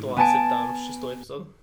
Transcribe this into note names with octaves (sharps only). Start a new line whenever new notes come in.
B3 G#5 A5 D7